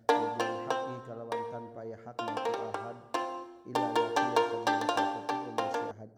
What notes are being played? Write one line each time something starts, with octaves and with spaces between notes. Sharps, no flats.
A#3 D4
C4 F4
C4
A#3
F4
D4
C4
A#3
G3
G3
C4 F4
D4 G4
F4 A#4
D4 G4
F4 A#4
D4 G4
D4
F4
D4 G4
D4 G4
C4 F4
A#3 D4